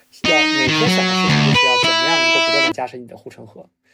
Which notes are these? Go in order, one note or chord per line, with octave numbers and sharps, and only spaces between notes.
D#4
D#3
F#3
D2
B4
E4